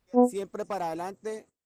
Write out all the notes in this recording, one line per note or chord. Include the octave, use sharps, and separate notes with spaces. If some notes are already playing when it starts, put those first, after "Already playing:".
B3